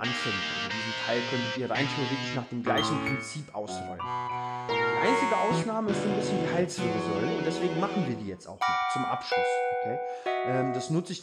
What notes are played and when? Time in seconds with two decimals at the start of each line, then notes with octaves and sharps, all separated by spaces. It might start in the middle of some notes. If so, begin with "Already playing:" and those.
0.05 A#3 G4
0.71 C5 A#5
1.75 B2
2.66 A2
2.78 C6 G7
2.93 C#4
3.06 C#7
3.68 F#2 F#5
3.99 B2 B5 D6 F7
4.29 B2 F#5 D7
4.69 A2 A#4 A#5 C7
5.04 F#3
5.51 E3 D4 F#4 B4
5.88 F#2 B2 D3 G3 F4
6.78 E2 F3 F#3 B4
8.61 F#5 G5 B5 D6 F6 A#6
9.32 B4 F#5 G5
10.26 F#4 D#5 E5 F#5